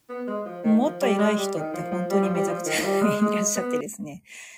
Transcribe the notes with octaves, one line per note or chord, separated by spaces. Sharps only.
B3
G#3
F3
D#3
F3
G3
G#3
G3
D#3
F3
F3
G3
F3
G3
F3
D#3
F3
G3
G#3
G#3
B3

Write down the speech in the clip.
もっと偉い人って本当にめちゃくちゃいらっしゃってですね。